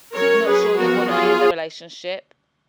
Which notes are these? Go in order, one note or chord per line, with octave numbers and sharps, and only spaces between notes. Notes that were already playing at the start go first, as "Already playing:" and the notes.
F#3 C#4 A#4 C#5
F#3 C#4 G#4 B4
F3 B3 F#4 A#4
F#3 B3 F4 G#4